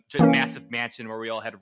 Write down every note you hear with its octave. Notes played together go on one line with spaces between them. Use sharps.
E3 A#3 C#4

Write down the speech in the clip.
j- massive mansion where we all had